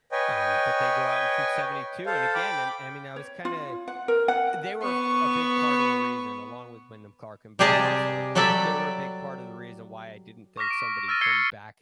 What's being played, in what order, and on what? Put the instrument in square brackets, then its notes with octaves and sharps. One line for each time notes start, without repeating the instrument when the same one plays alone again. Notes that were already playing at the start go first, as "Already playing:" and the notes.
[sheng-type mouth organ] B4 C#5 D#5 G5 G#5
A4 C5 F5
G5 B5 D6
[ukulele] C#5
F4
F#5
A#4
F#5
[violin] B3 C#6
[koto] C3 G3 G4 G#4 D#5 A5
F#3 G3 A4 D5 E5
[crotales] C#6 D6 F6 A#6 B6
D7
E6 F6 A6 A#6 D#7
E6 G#6 A#6 C7 C#7 G7